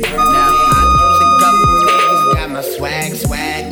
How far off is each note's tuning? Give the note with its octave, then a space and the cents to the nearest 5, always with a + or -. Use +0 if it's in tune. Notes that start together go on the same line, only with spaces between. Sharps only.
D#6 -15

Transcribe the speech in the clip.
Now I noticed a couple niggas got my swag, swag.